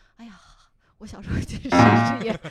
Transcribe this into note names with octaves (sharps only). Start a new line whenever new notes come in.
F2
A#2
G#2
A#2